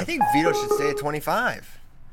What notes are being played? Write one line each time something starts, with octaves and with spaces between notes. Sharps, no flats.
G#5
G#4
G#4